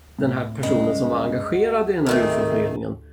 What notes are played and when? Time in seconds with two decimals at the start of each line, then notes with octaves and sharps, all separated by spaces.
0.19 A2
0.63 G2 C#3 G#3
1.53 F#4
2.06 C3 D#3 A3
2.21 G#4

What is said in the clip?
den här personen som var engagerad i den här ufo-föreningen